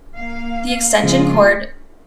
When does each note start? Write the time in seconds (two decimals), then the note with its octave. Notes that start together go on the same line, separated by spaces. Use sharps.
0.15 A#3 F5
1.03 C#3 F3 G#3 A#3 F4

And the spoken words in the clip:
The extension cord